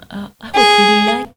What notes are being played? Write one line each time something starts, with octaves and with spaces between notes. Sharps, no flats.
G#4